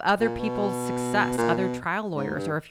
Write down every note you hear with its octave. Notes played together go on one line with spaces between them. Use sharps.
A#2
B2
A#2
B2
G#2
G2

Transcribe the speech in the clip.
other people's success, other trial lawyers, or if